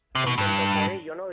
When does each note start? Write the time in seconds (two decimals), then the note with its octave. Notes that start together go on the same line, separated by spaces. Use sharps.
0.15 C3
0.27 B2
0.38 G2